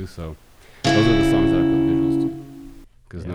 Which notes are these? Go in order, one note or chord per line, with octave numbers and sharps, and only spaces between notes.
C#3 E4 F#4